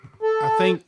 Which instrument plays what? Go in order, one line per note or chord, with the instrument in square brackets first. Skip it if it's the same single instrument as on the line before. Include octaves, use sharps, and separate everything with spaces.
[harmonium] A4